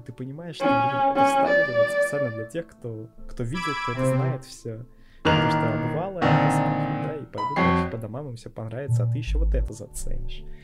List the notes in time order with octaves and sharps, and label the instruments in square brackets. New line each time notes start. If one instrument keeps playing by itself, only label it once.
[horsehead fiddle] C#4
C#4
D5
[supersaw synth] B5 D6 E6 G#6 D7
C3 C4
[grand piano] A1 D#3 A#3 A#4 F#6 F7
A#2 D3 D#3 C4
B5
F2 F#4 C#5 G5 C7
[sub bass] A#2
G#1